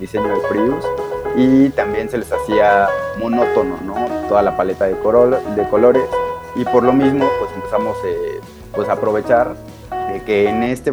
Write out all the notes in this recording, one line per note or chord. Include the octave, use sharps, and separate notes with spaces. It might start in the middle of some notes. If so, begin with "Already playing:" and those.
B4
G#4
B4
C#5
B4
G#4
B4
G#4
B4
G#4
G#4
B4
B4
B4
C#5
F#4
G#4
F#4
D#4
F#4
F#4
G#4
F#4
G#4
F#4
D#4
F#4
G#4
B4
B4
F#4
F#4
G#4
B4
B4
C#5
B4
G#4
F#4
D#4
F#4
F#4